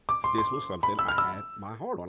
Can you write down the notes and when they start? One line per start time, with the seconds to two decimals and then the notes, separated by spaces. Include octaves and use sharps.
0.09 D6
0.24 C6
0.38 C6
0.83 B5
0.99 E6
1.08 F6
1.18 E6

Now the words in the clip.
this was something I had my heart on.